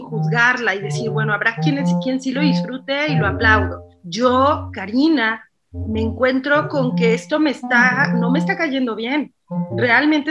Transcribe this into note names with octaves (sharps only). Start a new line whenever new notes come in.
D#3
D3
B2
D3
D#3
F3
F3
D#3
B2
F2
F#2
F2
F#2
F2
F#2
F2
D3
B2
D#3
F3
B3
A#3
F#3
D3
F3
F3
A#2